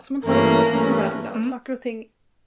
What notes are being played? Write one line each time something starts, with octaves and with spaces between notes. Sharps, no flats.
G2 E3 A3 A#3 C#4
G2 E3 A3 C#4